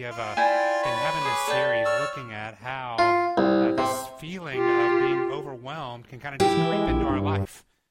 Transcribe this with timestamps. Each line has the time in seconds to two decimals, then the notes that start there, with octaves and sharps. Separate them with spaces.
0.11 F4
0.37 E4 D5 G5 G#5
0.83 B4 C#5
1.21 G#4 D6
1.47 A4 D5 G5
1.86 C#5 E6 F6
2.99 F4
3.38 C2
3.78 C3
4.55 F4 G4
6.40 E4 G4
6.57 E3
6.72 G#3
6.88 A#1
7.09 G2